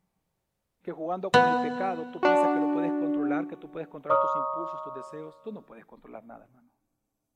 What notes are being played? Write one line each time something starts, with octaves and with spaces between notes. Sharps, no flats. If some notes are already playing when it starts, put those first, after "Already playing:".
B3
D4 F#4
C#5 D#5 A#5 C#6 D#6 F6